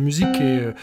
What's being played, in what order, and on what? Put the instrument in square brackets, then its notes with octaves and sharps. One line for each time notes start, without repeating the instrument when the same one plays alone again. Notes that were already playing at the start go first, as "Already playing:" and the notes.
[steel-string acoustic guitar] C4 F#5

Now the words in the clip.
musique. Et,